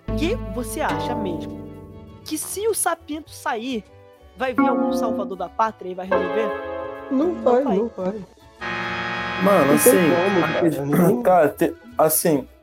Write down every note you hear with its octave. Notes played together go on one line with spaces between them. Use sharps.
G#1 A3
G2 D#3 D4
F3 A#3 B3 C#4
C#4 E4 G#4 A4 C5 C#5
A#2 F3 F#3 D#5 G#5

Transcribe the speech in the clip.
Que você acha mesmo? Que se o Sapinto sair, vai vir algum salvador da pátria e vai resolver? Não Não vai, vai. não vai. Mano, Não tem assim. como, cara, ninguém- cara, te- assim,